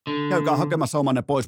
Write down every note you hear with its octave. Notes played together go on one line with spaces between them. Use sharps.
D3